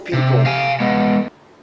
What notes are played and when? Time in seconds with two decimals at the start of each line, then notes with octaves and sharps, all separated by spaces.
0.13 C3
0.46 F5 G#5
0.80 G#3 B3